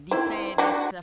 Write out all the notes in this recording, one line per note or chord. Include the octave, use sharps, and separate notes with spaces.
C4 E4
D4 F#4